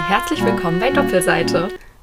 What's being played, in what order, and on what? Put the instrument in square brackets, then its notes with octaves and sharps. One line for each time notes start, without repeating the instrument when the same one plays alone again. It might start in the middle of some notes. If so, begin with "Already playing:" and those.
Already playing: [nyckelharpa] F4
[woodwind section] A#2 G3 A#3 C#4 [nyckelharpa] F#4
[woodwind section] A#2 G3 A#3 C#4
A#2 G3 A#3 C#4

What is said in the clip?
Herzlich willkommen bei Doppelseite.